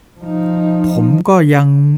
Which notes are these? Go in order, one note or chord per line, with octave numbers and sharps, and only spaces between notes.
F3 D#4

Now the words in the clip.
ผมก็ยัง